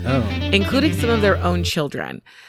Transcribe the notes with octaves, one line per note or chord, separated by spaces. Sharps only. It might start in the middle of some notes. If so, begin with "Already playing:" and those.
Already playing: F2
B3
C4
D4
E4
F2 G3
G2 F3
F2 D3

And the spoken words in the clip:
Oh, including some of their own children.